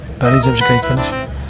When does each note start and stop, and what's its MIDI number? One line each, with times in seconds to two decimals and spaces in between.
0.24 0.40 75
0.24 0.40 76
0.24 0.40 88
0.43 0.57 70
0.43 0.57 82
0.61 0.81 71
0.61 0.81 78
0.61 0.81 83
0.82 0.96 64
0.82 0.96 71
0.96 1.09 60
0.96 1.09 62
0.96 1.09 64
1.11 1.23 60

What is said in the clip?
buried it. was a great finish.